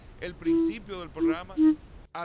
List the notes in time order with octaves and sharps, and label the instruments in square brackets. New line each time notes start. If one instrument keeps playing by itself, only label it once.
[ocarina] E4
E4
D#4